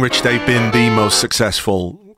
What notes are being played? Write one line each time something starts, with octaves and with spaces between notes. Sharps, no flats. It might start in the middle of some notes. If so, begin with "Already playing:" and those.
D2 C3 F3 G#3 C#4 D#4
E3 D4
D#2 A2 A3 B3 F#4 D5
F4 A4
D2 D3 A#3 C4 F#4 A4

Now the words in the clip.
which they've been the most successful